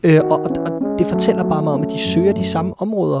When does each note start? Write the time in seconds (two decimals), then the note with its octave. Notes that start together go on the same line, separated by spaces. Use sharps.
0.19 D#3 F#4
0.50 E3 C#4
0.81 G#3 C#4
1.11 F#3 A3
1.43 F#3
1.74 C#4
2.05 F#2
2.36 F#2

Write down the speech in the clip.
Øh, og, og, og det fortæller bare mig om, at de søger de samme områder,